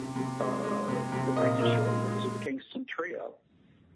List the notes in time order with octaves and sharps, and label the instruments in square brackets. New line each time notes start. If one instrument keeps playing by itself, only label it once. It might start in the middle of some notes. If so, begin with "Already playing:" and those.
Already playing: [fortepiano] C3
C3
G#3
G#3
C3
C3
A#2 D#5
A#2
G#3
G#3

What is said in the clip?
uh, that they just shortened it to the Kingston Trio